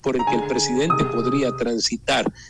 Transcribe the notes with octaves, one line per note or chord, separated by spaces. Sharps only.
A#5
D3 G#3 G#5
C3 D#3 G#3 D#6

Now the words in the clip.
por el que el presidente podría transitar